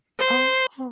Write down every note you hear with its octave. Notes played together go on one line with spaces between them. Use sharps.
C5